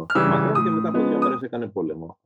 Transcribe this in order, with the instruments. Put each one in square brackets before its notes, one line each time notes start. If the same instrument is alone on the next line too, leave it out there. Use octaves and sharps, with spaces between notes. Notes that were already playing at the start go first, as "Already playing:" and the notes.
[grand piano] F6
C#3 E3 G3 E6
A2 D#6
F3 G#3 B3
D#6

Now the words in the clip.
Μακρόν και μετά από δύο μέρες έκανε πόλεμο.